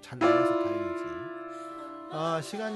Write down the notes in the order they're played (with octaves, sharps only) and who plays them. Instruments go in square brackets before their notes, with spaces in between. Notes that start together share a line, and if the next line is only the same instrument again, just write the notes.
[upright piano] E4 F4 D5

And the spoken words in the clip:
잘 나와서 다행이지. 아 시간